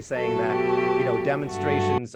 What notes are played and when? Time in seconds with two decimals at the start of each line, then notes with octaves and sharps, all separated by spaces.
0.15 B2 F#3 A3 A4
0.48 G4
1.48 G2 F#3 A3 F#4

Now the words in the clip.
saying that you know demonstrations